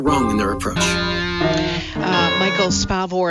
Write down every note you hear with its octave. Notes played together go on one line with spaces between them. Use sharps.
D1 F2 C#4 G4 C5
F3 G3 B5 F6 F#6
D#3 D#4 F4 F#4
A#2 D3 A3 D#4
F2 A4 C#5 C6
F2 G3 C#4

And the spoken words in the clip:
wrong in their approach. Uh, Michael Spavor